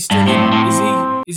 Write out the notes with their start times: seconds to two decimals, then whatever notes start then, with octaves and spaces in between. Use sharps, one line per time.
0.11 G2
0.27 A2 C4
0.52 A2